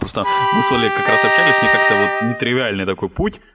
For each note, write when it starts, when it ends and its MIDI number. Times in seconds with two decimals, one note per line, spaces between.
0.24 2.39 67
0.24 0.74 83
1.06 2.47 75
1.06 2.16 82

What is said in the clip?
Просто мы с Олей как раз общались, мне как-то вот нетривиальный такой путь.